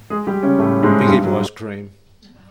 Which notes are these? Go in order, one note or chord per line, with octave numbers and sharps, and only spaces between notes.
G#3 G#4
G3 G4
C#3 C#4
A2 A3
G#2 G#3
G2 G3
F#3